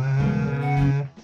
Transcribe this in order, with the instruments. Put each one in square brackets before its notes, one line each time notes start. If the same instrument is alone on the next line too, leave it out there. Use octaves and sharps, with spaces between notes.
[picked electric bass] E2 G3 G#3 [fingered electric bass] B2 [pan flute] A#4
[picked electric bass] C#3
[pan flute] F#5
[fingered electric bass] F#1 B1 [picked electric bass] C#3 [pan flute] C#4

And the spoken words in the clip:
へえ